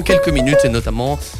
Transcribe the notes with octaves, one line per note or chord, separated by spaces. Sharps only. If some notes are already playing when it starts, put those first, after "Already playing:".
C#5
E5
C#5